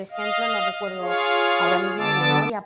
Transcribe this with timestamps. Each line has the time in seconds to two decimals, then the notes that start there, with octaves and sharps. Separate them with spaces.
0.11 D#5 F5
1.01 F4 G#4 C#5 F5
1.99 D3 B3 A5 D6 E6 A6